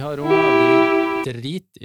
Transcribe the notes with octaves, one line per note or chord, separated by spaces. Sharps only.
E4 G4